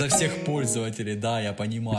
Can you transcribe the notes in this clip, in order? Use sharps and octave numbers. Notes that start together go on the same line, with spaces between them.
E3 F#3 D#5 G5
A#2 D#3 G#3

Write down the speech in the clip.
за всех пользователей, да, я понимаю.